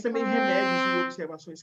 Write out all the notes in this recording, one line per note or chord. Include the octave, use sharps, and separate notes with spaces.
C4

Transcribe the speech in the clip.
também remédios e observações